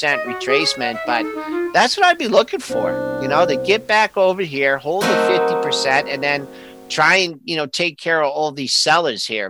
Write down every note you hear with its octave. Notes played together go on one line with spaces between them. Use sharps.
D#5
F#4
G#4
C#5
F#5
E5
D#4
A4
D#4
F4
C2 B3 D4 C5
F#3 A3 A#3 C4 D#4 F#4